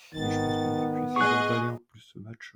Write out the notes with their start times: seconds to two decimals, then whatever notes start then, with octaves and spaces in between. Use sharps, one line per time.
0.14 G#1 D#3 B3 A6
1.16 G#4 D#5 C#6 F#6